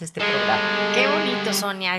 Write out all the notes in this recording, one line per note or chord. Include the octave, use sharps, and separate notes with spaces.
G3 G#3 A4